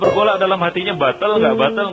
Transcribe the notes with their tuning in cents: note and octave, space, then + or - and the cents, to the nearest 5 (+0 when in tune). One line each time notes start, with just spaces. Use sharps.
C#5 -35
F4 +45
A3 +30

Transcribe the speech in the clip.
bergolak dalam hatinya batal enggak, batal